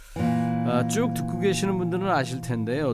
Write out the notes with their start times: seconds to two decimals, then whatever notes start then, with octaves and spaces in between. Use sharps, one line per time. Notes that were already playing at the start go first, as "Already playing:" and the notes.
0.16 A#2 E3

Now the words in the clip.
아, 쭉 듣고 계시는 분들은 아실 텐데요.